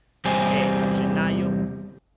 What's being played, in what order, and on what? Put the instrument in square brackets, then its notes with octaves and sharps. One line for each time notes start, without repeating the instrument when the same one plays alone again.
[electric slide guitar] E2 C3 G3 G4 C5 G#5